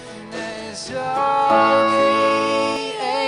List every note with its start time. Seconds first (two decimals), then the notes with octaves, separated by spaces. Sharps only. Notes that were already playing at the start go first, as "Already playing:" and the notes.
1.16 C#5 C#6
1.50 A2 C#5 E5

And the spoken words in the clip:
As all creation